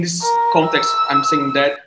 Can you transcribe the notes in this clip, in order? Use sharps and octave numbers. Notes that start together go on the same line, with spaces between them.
A#4
E6